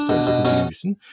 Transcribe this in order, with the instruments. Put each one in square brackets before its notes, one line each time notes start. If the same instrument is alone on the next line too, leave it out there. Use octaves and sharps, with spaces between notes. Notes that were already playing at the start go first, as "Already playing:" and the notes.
Already playing: [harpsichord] D4
B2
B2
B2 C#4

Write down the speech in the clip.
størrelser på grusen,